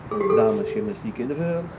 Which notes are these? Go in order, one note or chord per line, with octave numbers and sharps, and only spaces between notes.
G#4
G4
A4